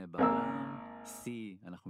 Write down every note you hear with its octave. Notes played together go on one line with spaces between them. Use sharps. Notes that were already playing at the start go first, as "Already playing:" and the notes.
G#1 A#3 E6